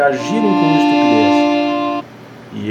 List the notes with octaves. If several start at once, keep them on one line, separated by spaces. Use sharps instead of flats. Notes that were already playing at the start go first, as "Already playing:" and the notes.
D4 F4